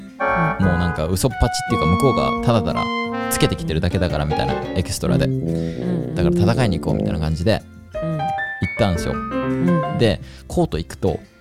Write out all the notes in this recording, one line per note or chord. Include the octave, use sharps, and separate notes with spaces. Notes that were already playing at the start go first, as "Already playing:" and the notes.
F#3 A3 C#4 D5 G5 C#6
D3 G#4 B4
F#5
A#3 C#6
C6
C4
D4
C#3
A#3 C#4 A#4 G5 G#5
D#3 G3 F#4 A4 C5
D2 C#4
C3
E2
B1
F3
D2
G#1
D#5
G5
A6
C#7
D5
A3
D#6
C4
C3
C5
F5